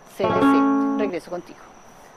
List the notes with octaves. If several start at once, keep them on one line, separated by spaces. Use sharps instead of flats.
A3
C#4
A3
C#4